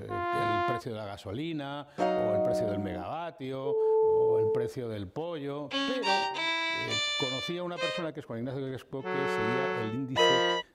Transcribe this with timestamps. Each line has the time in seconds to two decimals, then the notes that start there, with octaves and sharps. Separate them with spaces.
0.11 F4
1.98 F#3 D#4 D#5 F5 F#5
3.66 A4
5.71 C#4
6.03 G4 A#5
6.34 E4
6.89 D5
7.76 C5 D#5
9.03 F#3 A4
10.16 F3 A#4 D#5 B5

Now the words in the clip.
eh, el precio de la gasolina o el precio del megavatio o el precio del pollo, pero conocía a una persona que es Juan Ignacio Crespo que seguía el índice